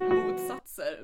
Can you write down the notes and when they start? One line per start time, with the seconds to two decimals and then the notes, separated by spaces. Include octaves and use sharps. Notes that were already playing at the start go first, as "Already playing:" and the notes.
Already playing: F#4
0.11 F#4